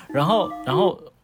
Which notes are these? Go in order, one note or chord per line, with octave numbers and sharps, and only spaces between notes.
D#4
D6
F5
F#4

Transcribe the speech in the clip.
然后，然后。